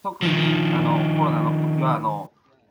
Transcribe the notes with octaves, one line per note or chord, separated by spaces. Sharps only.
D#3 F3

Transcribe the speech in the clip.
特に、あの、コロナの時は、あの、